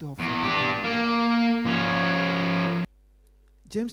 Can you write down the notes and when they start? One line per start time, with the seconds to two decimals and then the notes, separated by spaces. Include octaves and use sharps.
0.19 E2
0.43 D4 G4
0.84 A#3
1.66 F3 C#4